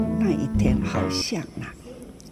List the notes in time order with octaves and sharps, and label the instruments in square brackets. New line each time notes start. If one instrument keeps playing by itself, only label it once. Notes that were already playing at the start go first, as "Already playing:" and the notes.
Already playing: [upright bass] E2 [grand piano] A3
[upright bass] G#2
F#2
E2
F#2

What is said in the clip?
那一天，好像啊，